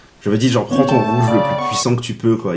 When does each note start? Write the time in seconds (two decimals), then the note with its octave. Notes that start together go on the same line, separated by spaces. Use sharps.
0.71 B3 C4 C#5
0.89 A3 G5 A5
1.28 C#3 D5
1.59 B3 C#6